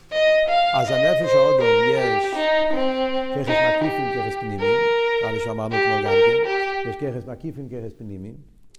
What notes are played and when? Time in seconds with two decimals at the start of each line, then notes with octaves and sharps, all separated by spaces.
0.12 D#5
0.49 F5
0.87 D#5
1.25 C5
1.61 A#4
1.98 G4
2.36 D#4
2.74 C4
3.48 D#4
3.84 G4
4.60 A#4
5.72 G4
6.09 A#4
6.45 G4